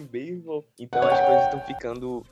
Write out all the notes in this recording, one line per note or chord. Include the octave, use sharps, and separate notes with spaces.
F#5
C#5
G5